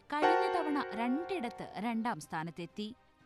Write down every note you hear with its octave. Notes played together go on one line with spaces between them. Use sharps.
F#4 A#4 C5 F#5 G5 A5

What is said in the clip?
കഴിഞ്ഞ തവണ രണ്ടിടത്ത് രണ്ടാം സ്ഥാനത്തെത്തി.